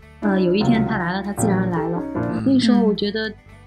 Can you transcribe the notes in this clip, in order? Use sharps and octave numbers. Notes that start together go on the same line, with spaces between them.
D4 E4
C#2 C3 D#3 F#3 D#4 F4
A#1 A#2 F3 F4 G4
G4 A4
C#4 D#4
A#2 F3 D4 E4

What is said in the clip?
呃，有一天他来了，他自然而然来了。嗯那个时候嗯我觉得，